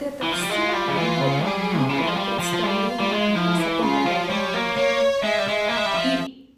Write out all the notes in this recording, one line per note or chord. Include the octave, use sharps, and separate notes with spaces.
E3
F3
G3
G#3 F4
G3
C#3
E3 F4
C#3
G3 G#4
C3
C#3 F4
E3
F3
G3
F3 F4
F3
G3
F4
G3
G#3
F3 E4
E3
C#3 F4
F3
G3 C#5
A#3
A#3 C#5
G#3 E5
G3
G#3
A#3 E5
G#3
G3
F3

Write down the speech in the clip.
это все дает нам некое представление как раз о том, как должно быть. И